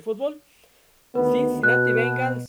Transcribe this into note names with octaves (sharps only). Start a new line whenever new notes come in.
D2 D#3 B3 B4
B2 F#6